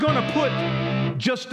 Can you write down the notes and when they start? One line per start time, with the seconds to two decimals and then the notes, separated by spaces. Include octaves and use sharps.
0.08 C2 E4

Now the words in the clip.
going to put just